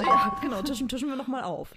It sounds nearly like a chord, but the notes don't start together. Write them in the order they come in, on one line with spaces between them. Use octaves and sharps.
C6 G5 C#6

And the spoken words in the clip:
ja, genau, tischen, tischen wir nochmal auf.